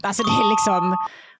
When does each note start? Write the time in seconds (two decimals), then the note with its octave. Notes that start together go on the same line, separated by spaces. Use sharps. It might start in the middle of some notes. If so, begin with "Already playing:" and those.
0.19 C#6
0.24 D#6
0.29 A5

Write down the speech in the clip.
Alltså det är liksom,